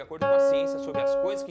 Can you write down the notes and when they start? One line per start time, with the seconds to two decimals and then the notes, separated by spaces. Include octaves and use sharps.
0.21 C#4
0.94 C#4